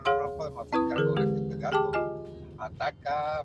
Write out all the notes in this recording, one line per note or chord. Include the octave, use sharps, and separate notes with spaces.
G#4 C#5 F5 F#5 C6 E6
C4 E4 B4 D#6
D3 E3 G#4 A#4
D3 G#3 G4
G4 G#4 G5 A5 D6
F4 D#5 G#5 F6